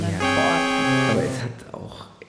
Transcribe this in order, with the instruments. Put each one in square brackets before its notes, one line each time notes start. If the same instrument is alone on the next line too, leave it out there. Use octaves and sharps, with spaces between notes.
[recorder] C4 [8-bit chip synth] G#4 C#5 G5
[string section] C3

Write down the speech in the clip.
man ja, vor Ort ist. Aber es hat auch